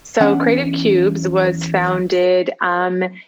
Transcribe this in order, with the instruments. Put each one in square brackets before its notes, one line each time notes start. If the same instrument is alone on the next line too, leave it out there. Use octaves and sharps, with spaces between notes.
[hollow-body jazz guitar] E2 C#4 D4 F#5